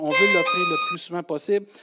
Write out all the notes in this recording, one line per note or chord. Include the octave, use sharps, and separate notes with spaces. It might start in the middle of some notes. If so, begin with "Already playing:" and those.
C5 C7
D#6